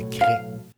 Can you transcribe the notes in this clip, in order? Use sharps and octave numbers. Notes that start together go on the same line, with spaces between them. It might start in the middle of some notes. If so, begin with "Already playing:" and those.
Already playing: B1 A2 F#3 A3
F5